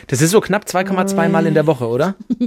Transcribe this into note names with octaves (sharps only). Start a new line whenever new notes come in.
G3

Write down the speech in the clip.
Das ist so knapp 2,2 Mal in der Woche, oder?